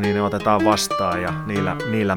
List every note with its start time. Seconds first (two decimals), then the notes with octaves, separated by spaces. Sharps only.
0.04 G#4
0.40 G#3
0.59 E4
0.72 G3
0.90 D5
1.12 A2
1.27 D#3
1.56 D3
1.80 B4